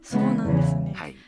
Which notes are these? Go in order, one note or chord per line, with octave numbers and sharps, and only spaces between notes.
C#3 E3 G#3 B3
E2 C#3 E3